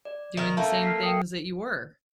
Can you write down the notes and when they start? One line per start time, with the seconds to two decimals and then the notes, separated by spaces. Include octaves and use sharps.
0.05 D5
0.37 D#3 A#4
0.57 A3 A#3 C#4 A5
0.71 A5 A#6
0.83 F6 B6 C7
1.01 G5 D#6 C#7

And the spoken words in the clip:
doing the same things that you were